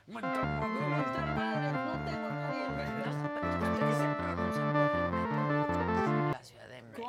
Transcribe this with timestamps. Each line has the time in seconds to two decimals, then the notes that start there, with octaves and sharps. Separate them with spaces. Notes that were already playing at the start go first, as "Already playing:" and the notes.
0.23 C4 F5
0.33 E5
0.42 D2 F5
0.61 A3 C6
0.80 D3
0.92 F5
0.98 C4 E5
1.17 D2
1.27 F5
1.37 A3 G5
1.55 D3
1.73 C4 F5
1.93 D2
2.11 A3
2.30 D3
2.49 C4
2.69 D2
2.87 A3
3.05 D3
3.24 D4
3.43 F2 E5
3.61 A3 D5
3.81 D3 D5
3.99 D4 E5
4.19 F2
4.37 A3 D5
4.55 D3
4.74 D4 D5
4.93 F2
5.12 A3 C5
5.25 A#4
5.31 D3
5.38 C5
5.49 D4 A4
5.68 F2 A4
5.80 A#4
5.88 A3 A4
5.97 G4
6.06 D3 F4